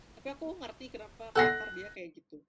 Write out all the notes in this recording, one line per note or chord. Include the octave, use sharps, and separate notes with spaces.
A4 F#5 C6 F#6 A#6